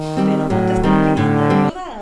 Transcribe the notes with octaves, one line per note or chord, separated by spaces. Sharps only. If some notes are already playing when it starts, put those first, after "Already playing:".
Already playing: D#3
G3 C4
A2 F#3
D#3 G3 C4
A2 D3
G3 C4